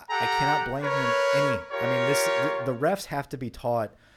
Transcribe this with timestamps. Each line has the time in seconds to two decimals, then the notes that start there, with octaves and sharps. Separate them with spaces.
0.10 G4 A4 F#5 G5 A#5
0.82 A#4 B4 C#5
1.72 F4 G4 A#4 C#5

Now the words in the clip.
I cannot blame him any. I mean, this the, the refs have to be taught